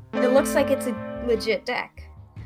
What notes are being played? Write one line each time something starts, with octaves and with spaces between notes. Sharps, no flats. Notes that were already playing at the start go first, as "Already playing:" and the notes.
A3 C4 D5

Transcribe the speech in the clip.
it looks like it's a legit deck.